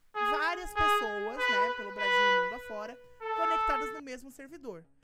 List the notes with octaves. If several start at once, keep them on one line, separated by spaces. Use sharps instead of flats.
G#4
G#4
B4
B4
A4